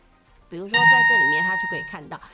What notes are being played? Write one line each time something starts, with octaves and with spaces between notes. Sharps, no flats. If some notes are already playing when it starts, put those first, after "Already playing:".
A#5